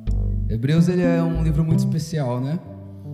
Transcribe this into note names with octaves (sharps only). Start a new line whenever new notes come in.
G1
F3
C4
A#1
C3 G3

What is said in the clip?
Hebreus ele é um livro muito especial, né?